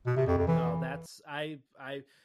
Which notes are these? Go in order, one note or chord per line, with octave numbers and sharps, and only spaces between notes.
B2
C3
F2
F2
E3